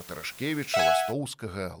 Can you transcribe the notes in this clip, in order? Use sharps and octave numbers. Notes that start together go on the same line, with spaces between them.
E5 F#5 G#5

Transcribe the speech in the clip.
Тарашкевіча, ластоўскага,